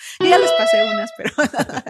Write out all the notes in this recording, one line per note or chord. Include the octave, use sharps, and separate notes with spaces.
F#4
B4
E5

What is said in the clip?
Yo ya les pasé unas, pero